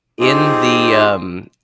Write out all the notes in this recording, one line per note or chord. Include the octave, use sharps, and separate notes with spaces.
C4 D#4 F4 G4 G#4